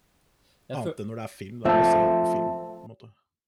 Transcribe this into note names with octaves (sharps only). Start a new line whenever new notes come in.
F3 A3 C4 E5 A5